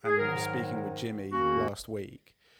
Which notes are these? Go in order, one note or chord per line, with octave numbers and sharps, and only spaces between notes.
G#4
G#2 D#3 F#3 B3 A#4
E2 D#3 A#3 C#4 F#4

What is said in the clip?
And Yeah. speaking with jimmy last week